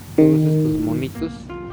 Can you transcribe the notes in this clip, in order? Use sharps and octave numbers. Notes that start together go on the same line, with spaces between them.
D#3